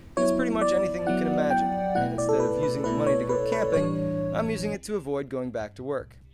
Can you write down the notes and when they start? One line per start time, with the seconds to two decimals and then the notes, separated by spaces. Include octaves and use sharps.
0.17 F#3 B3 E4 C#5
0.61 D5
1.06 F#3 B3 E4 F#5
1.50 G5
1.95 B2 A3 E4 F#5
2.18 D5
2.29 A4
2.40 B4
2.63 B4
2.84 B2 A3 E4 B4
3.07 C#5
3.29 B4
3.52 B4
3.73 A2 E3 G3 D4 C#5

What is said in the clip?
it's pretty much anything you can imagine. And instead of using the money to go camping, I'm using it to avoid going back to work.